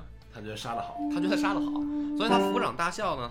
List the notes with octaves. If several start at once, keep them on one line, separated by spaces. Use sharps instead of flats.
F5
D4
G3 F#5 F7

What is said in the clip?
他觉得杀的好，他觉得杀得好，所以他抚掌大笑呢。